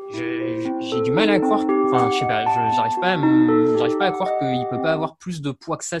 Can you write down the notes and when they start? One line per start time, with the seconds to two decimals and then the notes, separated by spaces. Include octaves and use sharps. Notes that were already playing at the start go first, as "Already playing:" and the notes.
Already playing: G4
0.14 E4
0.41 C5
0.65 C4
0.92 A4
1.17 D#4
1.42 C4
1.69 G4
1.95 F#5
2.21 D#5
2.46 A5
2.72 B3
2.97 F#4
3.23 D#4
3.48 A4
3.75 G4
4.01 F#5
4.26 D#5
4.53 G4
4.77 C4